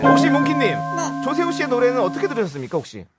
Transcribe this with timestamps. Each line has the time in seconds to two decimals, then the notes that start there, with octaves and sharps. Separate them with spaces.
0.02 D#3 C#4 F5 C6 G6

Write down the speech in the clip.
혹시 몽키님, 네. 조세호 씨의 노래는 어떻게 들으셨습니까, 혹시?